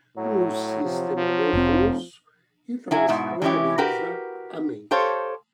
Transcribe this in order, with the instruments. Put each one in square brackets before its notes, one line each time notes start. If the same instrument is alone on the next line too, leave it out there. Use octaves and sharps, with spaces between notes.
[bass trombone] A2 [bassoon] F#3
[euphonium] C3 [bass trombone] F3
[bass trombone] F3 [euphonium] F4
[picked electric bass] F1 C4
[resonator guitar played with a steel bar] F#3 E4 G#5
G#2 B2 E4
E3 G#3 C#4 E4 G4
F#4 G4 A#4 B4
G4 A4 C5 C#5 F5